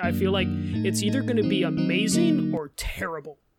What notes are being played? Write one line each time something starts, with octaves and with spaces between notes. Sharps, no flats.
F#2 D#3 F#3 A#3 D4
F#2 D#3 F#3 A#3 D4
A2 A3 D#4
A2 A3 D#4
D#3 F#3 C4 D#4
D#3 F#3 C4 D#4
D3 F#3 A#3 D#4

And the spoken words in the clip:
I feel like it's either going to be amazing or terrible.